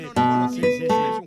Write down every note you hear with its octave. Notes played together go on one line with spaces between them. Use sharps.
B2
B4
A3